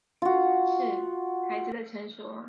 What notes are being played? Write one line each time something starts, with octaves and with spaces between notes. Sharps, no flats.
F4 F#4